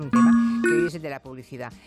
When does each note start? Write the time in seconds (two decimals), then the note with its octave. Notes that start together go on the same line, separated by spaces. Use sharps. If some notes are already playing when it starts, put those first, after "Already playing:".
0.13 A#3 C#6
0.64 F4 F#6